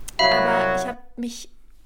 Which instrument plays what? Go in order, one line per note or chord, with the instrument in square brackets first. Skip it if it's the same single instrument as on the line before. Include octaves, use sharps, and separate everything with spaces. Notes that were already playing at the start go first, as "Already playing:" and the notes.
[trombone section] C2 F#3 F#4 [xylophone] E5 F5 B5